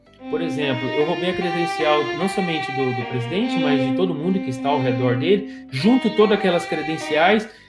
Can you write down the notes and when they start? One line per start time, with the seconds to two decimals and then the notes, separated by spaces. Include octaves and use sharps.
0.21 C4
0.61 D#4
1.00 F4
1.41 G4
1.80 F4
2.20 G4
3.01 A#3
3.41 C4
4.20 C4
4.61 C4
5.80 D#4
6.20 G4
7.01 D#4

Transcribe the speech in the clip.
por exemplo, eu roubei a credencial não somente do, do presidente, mas de todo mundo que está ao redor dele, junto todas aquelas credenciais